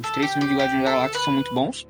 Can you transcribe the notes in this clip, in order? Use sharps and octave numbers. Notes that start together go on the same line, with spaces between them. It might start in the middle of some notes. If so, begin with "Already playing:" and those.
A4
G4
G4
G4
A4
B4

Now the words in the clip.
Os três filmes de Guardiões da Galáxia são muito bons.